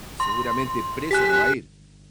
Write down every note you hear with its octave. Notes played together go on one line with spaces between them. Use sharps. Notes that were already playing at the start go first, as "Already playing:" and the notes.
C6
G4 G#5 F#6 B6